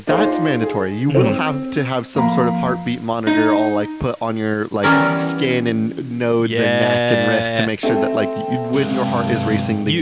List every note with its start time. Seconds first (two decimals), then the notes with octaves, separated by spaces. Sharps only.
0.07 D4 D#4 F4 G#4 C5 C6
0.63 G#4
1.15 C4
2.15 F2 A#3 A#5 B5
3.27 D#4
4.83 E3 G3 B3 C#4 A#4 D5
7.83 A3 C4
8.73 G2 C3 G#3